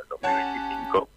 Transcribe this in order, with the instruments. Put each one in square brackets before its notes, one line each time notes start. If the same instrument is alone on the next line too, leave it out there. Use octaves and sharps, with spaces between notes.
[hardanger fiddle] C#4 G4 [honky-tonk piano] C#5 F#5 A5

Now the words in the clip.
el 2025,